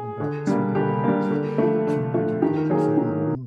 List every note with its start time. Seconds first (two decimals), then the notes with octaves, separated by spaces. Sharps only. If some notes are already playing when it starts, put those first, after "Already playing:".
Already playing: G#4
0.20 D3
0.47 G3 A#3
0.75 D3 G4
1.04 G3 A#3
1.31 D3
1.58 F3 A3
1.87 D3
2.14 F3 A3
2.42 D#3 G4
2.57 A#4
2.70 F#3 A#3 G#4
2.97 D#3